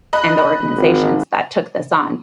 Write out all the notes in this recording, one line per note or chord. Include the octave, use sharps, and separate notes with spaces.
D#5 B5 F#6
G#1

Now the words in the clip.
and the organizations that took this on.